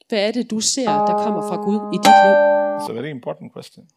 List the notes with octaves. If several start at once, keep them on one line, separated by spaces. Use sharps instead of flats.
G#3
D4 G5